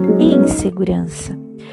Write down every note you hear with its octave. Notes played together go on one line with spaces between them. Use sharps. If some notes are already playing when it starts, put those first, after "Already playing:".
Already playing: F#3 C#4
G#3
B3
C#4
D#4